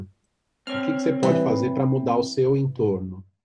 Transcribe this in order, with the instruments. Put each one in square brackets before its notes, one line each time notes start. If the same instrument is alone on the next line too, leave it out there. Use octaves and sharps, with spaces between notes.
[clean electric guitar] C4 C#5 [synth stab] F6
[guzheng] E3 [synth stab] G3